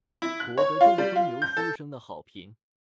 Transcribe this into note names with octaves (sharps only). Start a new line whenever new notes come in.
E4
F#6
C#5
F4
G3
F4
G6
A4